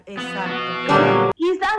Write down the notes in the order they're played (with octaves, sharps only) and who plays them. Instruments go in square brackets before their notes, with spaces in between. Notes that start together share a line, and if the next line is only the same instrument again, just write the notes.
[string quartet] F3 [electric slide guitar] B3
[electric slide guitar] B3 F#4
[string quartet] A#2 F#3 A#3 [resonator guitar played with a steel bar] D3 G3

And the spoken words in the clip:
exacto, con- quizás